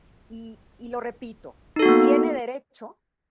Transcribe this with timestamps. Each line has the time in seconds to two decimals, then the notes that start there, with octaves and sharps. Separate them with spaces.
1.76 D#4
1.79 A4
1.82 F#4
1.86 B3
1.89 A#3